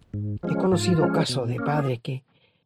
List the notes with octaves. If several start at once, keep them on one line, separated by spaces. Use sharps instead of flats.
G#2
F3 G#3 C#4
G#2 F4
F3 G#3 C#4
B2
A#3 C#4
G#4